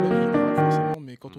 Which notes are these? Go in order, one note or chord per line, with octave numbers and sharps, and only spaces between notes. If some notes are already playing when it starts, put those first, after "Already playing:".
Already playing: D#3 F#3
A#3
D4
D#3